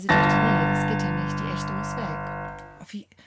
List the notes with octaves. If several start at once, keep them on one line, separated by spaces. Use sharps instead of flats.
G1 A5 A6 A#6